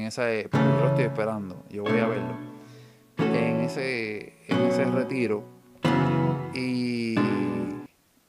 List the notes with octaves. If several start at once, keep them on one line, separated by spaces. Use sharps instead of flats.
C#3 E3 A3 C#4
B2 A3 D4 A4 C#5
E3 A3 C#4 F#4 A4
B2 F#3 C#4
F#2 C#3 E3 B3
B2 G#3 D4